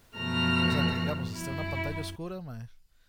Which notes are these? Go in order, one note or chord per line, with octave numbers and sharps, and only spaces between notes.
F#2 B2 F3 A3 A#5 F6
F#2 E4